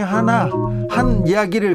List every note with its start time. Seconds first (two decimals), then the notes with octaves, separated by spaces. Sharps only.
0.12 B2 F#3 F4 G#4
0.52 A#2 G#3 D#4 F#4
0.91 A#2 F3 G#3 F4 G#4